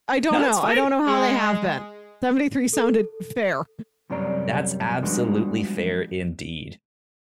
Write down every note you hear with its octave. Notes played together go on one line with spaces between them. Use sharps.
G#3
A4
F#2 C3 G3 C#5 D5 A#5
F3 G3 G#3 B3 D4 F#4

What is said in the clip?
I don't No, know. I don't know how they have been. 73 sounded fair. that's absolutely fair indeed